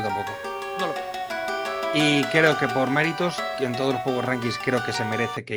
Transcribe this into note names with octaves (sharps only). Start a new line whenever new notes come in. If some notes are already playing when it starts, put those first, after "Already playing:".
Already playing: G4 G5
A#4
C#5
G4
C#5
C#5
F#4
F#4
E4 F#5
G4
C#5 E5
E4
C#5 F#5
C#5
E5
G4
F#5
G4
F#4 G5
B4
D5 G5
F#4
C#5 E5
C#5
F#4
F#4
G4
B4
D5
G4
G4 F#5
A#4
D5